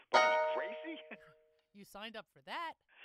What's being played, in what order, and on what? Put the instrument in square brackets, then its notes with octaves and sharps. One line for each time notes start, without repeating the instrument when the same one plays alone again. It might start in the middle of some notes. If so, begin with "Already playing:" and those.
[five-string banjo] A#4 D#5 F#5 G#5 A#5